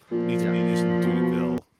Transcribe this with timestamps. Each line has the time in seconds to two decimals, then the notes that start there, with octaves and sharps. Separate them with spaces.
0.11 A#2 F3
1.04 B2